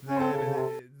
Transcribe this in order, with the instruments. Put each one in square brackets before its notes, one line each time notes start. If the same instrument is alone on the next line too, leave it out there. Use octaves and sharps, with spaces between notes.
[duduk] C#4
[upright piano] C5
[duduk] C4 [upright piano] A4
[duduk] C#3
[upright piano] A4
[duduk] C#3
[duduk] C3 [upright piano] A4